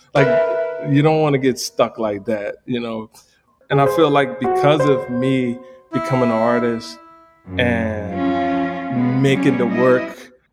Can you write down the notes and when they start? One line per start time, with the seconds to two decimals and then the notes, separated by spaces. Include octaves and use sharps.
0.16 A#4 B4 E5
3.72 G#4
3.86 C5
4.44 F#4
4.79 C5
5.93 E4
7.48 F#2
8.11 F3 C#4 F4
8.93 G#3 B3
9.29 F#3 G3 C#4
9.72 E4 D#5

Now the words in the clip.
Like you don't want to get stuck like that, you know. And I feel like because of me becoming an artist and making the work